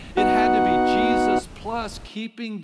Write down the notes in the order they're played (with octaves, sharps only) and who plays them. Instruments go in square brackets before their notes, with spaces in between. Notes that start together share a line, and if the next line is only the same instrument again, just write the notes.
[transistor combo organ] B3 D#4 F#4 F#5